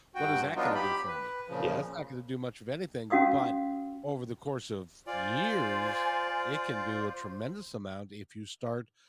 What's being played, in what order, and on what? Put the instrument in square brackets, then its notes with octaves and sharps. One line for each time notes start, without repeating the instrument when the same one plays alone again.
[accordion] G2 F#4 G5
F#3 B3 D4 D#4 F4
G4 B5
B4
A#2 C#3 F3
[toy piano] C#4 F#4 F5 D#6 E6
[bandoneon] F4 D5 [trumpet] C5 [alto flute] G#5